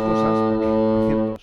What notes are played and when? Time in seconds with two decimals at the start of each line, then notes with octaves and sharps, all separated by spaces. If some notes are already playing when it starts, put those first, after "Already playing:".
Already playing: A2
0.60 A2